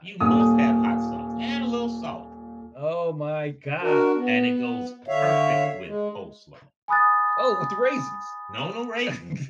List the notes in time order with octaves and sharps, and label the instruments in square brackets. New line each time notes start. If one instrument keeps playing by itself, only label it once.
[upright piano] D#1 A#2 D#6
[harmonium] D4 F#4 A#4
B3
D3 C#5 E5 F5
G#3
[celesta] G#5 B5 D#6 F#6 A6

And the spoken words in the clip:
You must have hot sauce and a little salt, oh, my God. and it goes perfect with coleslaw. Oh, with the raisins. No, no raisins.